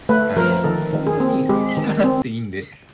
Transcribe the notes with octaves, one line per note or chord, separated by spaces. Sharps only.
A3 B4
F3 A#4
D#3 A4
D#3
G#4
C4
G#3 G4
D#3
C4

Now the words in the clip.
あの本当に聞かなくていいんで